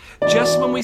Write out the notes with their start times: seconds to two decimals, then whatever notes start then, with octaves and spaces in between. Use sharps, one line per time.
0.22 E3 B3 D4 F#4 D5